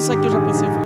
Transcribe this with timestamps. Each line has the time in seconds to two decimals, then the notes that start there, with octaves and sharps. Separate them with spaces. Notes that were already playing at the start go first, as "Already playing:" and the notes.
Already playing: D#3 G4
0.11 G#2 G4
0.32 A#1 G#4
0.54 G#2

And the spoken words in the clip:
isso aqui, eu já pensei, eu falei,